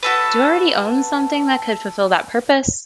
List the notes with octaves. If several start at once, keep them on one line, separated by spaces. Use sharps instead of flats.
F#4 A4 B4